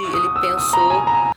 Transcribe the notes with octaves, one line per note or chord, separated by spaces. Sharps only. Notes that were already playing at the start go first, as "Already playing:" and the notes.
Already playing: C#6
D#6
E6
D#6
A#5
G#5
A#5